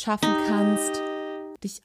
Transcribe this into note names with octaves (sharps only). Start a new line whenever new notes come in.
D#4 G4 D#5